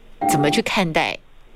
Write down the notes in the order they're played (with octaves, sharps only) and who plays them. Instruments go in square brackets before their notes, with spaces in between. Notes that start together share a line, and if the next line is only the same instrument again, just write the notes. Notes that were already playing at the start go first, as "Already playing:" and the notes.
[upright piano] G#2 E3 A3 D4 G4 [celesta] F5 G5